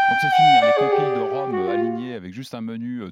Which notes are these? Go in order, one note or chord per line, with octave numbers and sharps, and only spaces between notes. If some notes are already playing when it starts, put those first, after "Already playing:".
Already playing: G5
F#5
D5
G#4
G4
F#4
F4